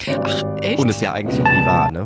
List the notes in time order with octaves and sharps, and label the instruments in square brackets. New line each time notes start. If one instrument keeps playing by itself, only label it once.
[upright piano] G#1 G2 D5
F1 C#2 B2
[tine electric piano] A5